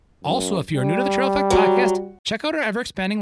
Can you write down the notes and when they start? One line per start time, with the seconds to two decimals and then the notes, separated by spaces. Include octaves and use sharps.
0.24 F#2
0.74 G3
1.50 F#3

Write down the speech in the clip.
Also, if you are new to the Trail Effect podcast, check out our ever expanding